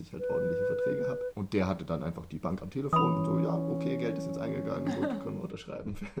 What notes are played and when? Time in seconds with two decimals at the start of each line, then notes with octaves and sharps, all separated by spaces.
0.19 B4
2.93 E3 C#4 B5 D#6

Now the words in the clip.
ich halt ordentliche Verträge habe. Und der hatte dann einfach die Bank am Telefon und so, ja, okay, Geld ist jetzt eingegangen, gut, können wir unterschreiben,